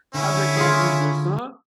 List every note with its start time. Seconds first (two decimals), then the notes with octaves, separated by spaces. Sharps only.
0.14 D3 C#4 E4
0.56 F4 G#4